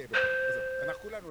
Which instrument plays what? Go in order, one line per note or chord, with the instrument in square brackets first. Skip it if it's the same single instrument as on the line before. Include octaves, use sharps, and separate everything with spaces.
[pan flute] C5